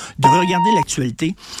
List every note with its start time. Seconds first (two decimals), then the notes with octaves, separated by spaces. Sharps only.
0.24 A#5